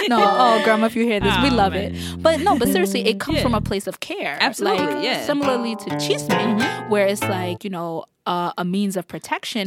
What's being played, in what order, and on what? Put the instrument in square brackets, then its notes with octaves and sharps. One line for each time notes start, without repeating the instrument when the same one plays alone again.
[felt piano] F#3 [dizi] D5 [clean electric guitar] D#5 [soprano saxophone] A5
[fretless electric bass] B1
F2
G3
D#1
[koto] D4
G3 G#3
D3
B2 F3 G#3 G#4 B4 A#5
G#4 A4 G5
A2 A4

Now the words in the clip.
No, oh grandma, if you hear this, we Oh, love man. it. But no, but seriously, it comes from a place of care. Absolutely, Like, yeah. Similarly to chisme, Mhm. where it's like, you know, uh, a means of protection.